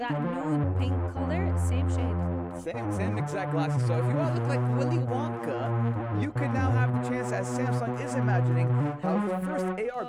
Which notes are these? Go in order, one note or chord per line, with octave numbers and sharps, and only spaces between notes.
D3
F3
D#3
D3
F#2
F#2
F#2
F2
F2
A#2
G#2
F#2
G#2
D3
D3
B2
A#2
B2
D3
B2
A#2
B2
A#2
G#2
A#2
G#2
B2
A#2
F#2
A#2
B2
B2
B2
B2
D3
F#3
G#3
F#3
F#3
F#3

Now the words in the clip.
That nude pink color, same shade. Same same exact glasses. So if you want to look like Willy Wonka, you could now have the chance, as Samsung is imagining, how its first AR Oh,